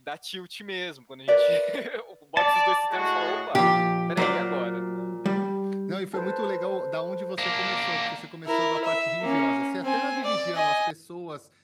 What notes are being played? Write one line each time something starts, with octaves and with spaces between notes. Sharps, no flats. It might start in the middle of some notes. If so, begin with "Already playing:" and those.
A#4 B4 D5 E5
D5 A5
A2 G#3 F#4
A#2 F3 G4
A#2 F#3 C5 D5
G3
A4 B4 C5
A#3 D4
E4 A#4
E5
A#3 C#4
C4 G#5
D5
D#5 G#5